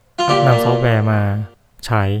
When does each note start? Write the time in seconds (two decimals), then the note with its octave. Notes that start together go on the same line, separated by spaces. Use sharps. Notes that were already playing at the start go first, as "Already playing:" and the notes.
0.19 F4
0.29 A#2 G4
0.51 A#2